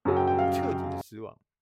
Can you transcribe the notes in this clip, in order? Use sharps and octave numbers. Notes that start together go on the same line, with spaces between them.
F#2 C#3 F#3
G5
G5
F5